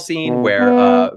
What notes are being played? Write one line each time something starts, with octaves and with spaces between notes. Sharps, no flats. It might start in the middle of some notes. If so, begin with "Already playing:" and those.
B2
B3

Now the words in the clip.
scene where uh